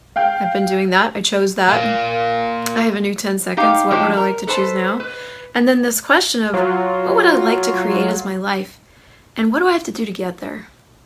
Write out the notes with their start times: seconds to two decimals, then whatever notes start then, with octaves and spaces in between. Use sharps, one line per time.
0.16 F5 G5 G6
1.69 A#3 F4
3.57 D#4 G4 F5 G5
3.91 A2 F3 G#3 D4 D#4 G4
4.17 A#4
4.47 A4 B4 C5 A5
5.00 B4
6.54 F#3 F4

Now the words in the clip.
I've been doing that. I chose that. I have a new 10 seconds. What would I like to choose now? And then this question of, what would I like to create as my life? And what do I have to do to get there?